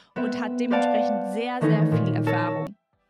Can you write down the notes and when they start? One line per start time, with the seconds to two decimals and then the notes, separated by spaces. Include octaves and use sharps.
0.16 B3 C4 B4 E5
0.70 B4 C5 D5 F5 F#5 A5
1.61 D#3 E3 A3 C#4 D#4
1.92 A#2
2.27 A#4 C#5 A5 C#6 E6